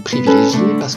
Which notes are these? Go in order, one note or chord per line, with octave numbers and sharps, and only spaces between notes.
B3
C#4 A4 B4
D3 A3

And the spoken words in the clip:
privilégié parce